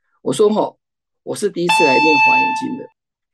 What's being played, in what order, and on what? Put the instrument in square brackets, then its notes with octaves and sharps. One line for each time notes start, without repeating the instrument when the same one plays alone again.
[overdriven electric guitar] A5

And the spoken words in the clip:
我说哈，我是第一次来念华严经的，